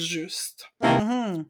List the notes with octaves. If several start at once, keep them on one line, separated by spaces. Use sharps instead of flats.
C3 D#3 E3 A#3 A5 A#5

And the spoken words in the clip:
juste. Mm-hmm.